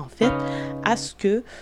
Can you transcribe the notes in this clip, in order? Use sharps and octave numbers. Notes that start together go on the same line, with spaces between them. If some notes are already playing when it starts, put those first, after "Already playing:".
C#3 D#4 B4 C#5 D#5 F5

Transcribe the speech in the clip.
en fait, à ce que